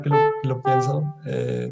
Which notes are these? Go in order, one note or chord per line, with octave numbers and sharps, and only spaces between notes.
A4
G4